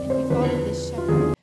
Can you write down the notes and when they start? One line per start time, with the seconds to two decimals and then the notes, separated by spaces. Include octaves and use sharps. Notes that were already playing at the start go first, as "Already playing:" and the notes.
Already playing: F2 D3 C4 D5
0.10 C5
0.30 E2 D3 F3 B4
0.98 F4
1.08 E2 D3 F3 G#4